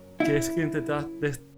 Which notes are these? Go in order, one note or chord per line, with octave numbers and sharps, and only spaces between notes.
E4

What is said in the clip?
que es quien te está